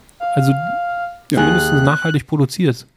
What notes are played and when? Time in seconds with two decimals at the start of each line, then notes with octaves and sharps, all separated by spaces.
0.20 F5
1.37 D#2 G#4 F#6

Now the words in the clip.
Also Ja. zumindest nachhaltig produziert.